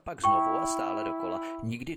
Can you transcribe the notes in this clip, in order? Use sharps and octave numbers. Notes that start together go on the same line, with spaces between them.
E4 G5 C#6